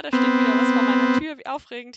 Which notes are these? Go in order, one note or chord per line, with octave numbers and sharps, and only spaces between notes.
B3 C4